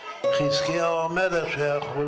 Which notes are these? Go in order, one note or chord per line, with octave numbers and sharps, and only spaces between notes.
C#5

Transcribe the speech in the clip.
חזקיהו המלך שהיה